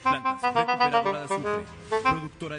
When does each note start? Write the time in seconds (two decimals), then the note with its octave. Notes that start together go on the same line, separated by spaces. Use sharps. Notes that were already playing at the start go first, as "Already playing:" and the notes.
0.05 C4
0.25 C4
0.43 B3
0.56 A#3
0.68 B3
0.80 B3
0.93 A#3
1.05 G3
1.30 G3
1.42 G#3
1.92 A3
2.05 C4